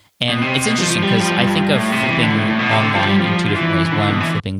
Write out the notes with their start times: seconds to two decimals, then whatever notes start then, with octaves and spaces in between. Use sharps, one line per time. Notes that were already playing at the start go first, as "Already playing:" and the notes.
0.30 B2
0.42 C3
0.66 B2
0.78 F3
0.90 F3
1.02 G3
1.20 F3
1.38 G2
1.74 A2
1.92 C3
2.10 E3
2.23 D3
2.34 A2
2.47 A2
2.59 B2
2.71 C3
2.82 D3
2.95 F3
3.06 G3
3.19 F3
3.48 D3
3.55 E3
3.85 E3
3.92 D3
4.09 B2
4.20 E3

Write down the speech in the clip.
And it's interesting because I think of flipping online in two different ways one, flipping